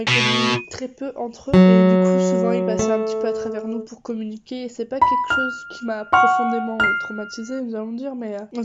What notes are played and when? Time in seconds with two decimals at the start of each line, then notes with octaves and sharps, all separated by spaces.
0.07 B2
1.54 F#3
2.79 A3
5.02 B5
5.30 F6
6.12 F#5 C#6 F6
6.80 F6 C7